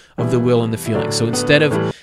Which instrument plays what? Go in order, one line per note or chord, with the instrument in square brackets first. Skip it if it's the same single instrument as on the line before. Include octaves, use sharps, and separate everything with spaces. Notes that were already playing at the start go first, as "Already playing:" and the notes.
[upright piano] B2 E3 G3 E4
E4
A2 D3 F#3 D4
B3
A2 E3 G3